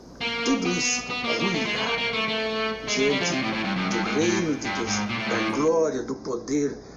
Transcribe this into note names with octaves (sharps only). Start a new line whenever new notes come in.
A#3
B3
B3
A#3
A#3
A3
G#3
A3
A#3
A#3
A3
A3
G#3
G#3
G3
F3
C3
A2
A2
G2
F#2
G2
G#2
A2
G2
G#2
A#2
A2
G#2
A2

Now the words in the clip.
tudo isto ruirá diante do reino de Deus, da glória, do poder